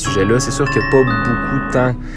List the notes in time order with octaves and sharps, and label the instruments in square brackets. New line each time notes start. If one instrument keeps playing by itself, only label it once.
[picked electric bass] A#2 C#3 C#4 [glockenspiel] C#6 E6 G#6
[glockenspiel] C6 A6 E7
A#6
[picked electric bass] D#2 G#3 C#4 [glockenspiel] D#6 F#6